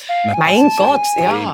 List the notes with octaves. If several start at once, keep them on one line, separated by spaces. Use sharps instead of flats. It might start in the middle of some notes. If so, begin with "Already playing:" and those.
F5
G#5
A5
G#5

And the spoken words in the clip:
Na, mein Gott, ja, ja.